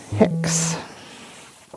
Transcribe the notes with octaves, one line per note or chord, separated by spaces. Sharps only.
G#2
F3
E3